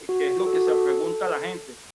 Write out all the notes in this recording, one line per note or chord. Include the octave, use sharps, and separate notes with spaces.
F#4
F#4
A4
F#4
A4